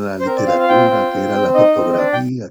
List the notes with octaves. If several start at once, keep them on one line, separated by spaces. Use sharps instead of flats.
C5
C4 A#4
D5
F4 F5
F5
C4 G5
F4
C4
C4
D#4 D#5
C4
D#5
D4 D5
G5